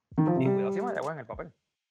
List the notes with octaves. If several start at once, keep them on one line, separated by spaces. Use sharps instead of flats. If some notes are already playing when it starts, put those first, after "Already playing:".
D#3
F3
C3
G3